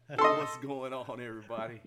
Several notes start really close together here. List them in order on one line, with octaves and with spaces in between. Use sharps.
A4 C6 D#5